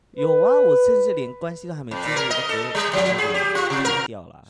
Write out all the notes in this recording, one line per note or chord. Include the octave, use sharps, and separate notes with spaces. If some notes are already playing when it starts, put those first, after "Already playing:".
B4
F2
A#2
A#4
D#5
A4
G3
F3
G#4
G4
F4
C3
A#4